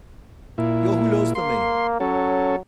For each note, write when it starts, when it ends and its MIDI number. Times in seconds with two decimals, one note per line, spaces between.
0.58 1.33 46
0.58 1.33 64
1.35 1.97 58
1.35 1.87 84
2.00 2.59 54
2.00 2.56 61
2.00 2.56 69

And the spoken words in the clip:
e orgulhoso também.